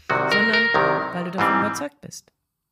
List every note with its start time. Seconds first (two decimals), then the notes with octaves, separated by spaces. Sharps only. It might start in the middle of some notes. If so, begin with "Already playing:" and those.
0.10 C2 C3 D#3 F#3 F#4
0.32 A#4
0.53 A#4
0.74 C2 C3 D#3 F#3
1.38 G#2 E3 G3 C4